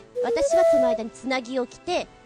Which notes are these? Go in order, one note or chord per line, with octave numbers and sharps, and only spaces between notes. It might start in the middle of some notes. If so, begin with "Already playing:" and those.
B4
A#4
C#5
E5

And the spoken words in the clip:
私はその間につなぎを着て、